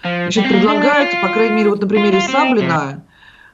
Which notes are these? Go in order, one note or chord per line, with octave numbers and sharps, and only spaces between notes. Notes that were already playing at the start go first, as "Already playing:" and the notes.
F3
G3
C4
A#3
D4
D4
F4
F4
F4
C4
C3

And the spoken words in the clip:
Значит, предлагают, по крайней мере, вот на примере Саблина,